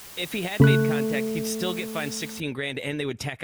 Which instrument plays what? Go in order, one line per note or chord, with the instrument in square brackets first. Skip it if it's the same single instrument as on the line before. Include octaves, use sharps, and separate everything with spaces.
[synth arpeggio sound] C#3 B5 F#6 [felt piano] A3